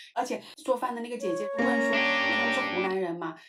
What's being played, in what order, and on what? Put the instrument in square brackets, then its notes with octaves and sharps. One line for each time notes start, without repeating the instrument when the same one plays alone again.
[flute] C#5
[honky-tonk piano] A#3 C#4 [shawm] A#5
[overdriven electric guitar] D4 G4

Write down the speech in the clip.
而且做饭的那个姐姐就问说，因为他们是湖南人嘛。